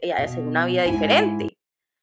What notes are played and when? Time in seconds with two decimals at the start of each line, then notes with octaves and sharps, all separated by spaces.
0.18 B2
0.86 G#2 E4 G#5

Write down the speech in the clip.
y hacer una vida diferente.